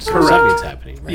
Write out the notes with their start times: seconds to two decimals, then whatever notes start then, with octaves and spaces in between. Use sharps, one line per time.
0.06 A4
0.13 F#4
0.20 D#4
0.27 A#4